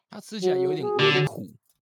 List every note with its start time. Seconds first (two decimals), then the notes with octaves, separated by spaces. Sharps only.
0.40 F#3
0.81 G#4
1.00 D3 G4
1.12 F#3